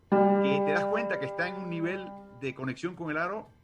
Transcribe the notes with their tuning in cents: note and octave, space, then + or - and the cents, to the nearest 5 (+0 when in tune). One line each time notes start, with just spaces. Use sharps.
G3 +20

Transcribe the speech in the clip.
que te das cuenta que está en un nivel de conexión con el aro